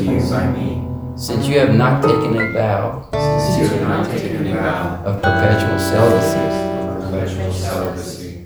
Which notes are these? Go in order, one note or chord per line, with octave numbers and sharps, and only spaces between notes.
F1 B2
C#3
D#3 A4 D#6
F6 B6 C7
C#2 A#2 D3 A3 B3 D5
F#2 G3 E4 C#5 G5 F#6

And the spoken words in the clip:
you by me. Since you have not taken a vow Since you have not taken a vow of perpetual celibacy. of perpetual celibacy.